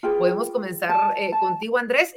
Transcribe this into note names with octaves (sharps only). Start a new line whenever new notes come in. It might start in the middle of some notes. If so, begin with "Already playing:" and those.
F4 G#4 B4 G5
A5
A5